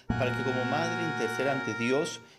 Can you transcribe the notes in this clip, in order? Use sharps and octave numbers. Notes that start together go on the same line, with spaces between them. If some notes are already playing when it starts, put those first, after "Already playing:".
A#2 F#3 A3 B3 F#4 A#4 G#5 F#6